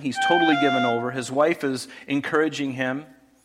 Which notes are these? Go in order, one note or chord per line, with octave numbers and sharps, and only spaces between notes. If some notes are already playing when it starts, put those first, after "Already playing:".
G5
F5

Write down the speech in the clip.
He's totally given over. His wife is encouraging him.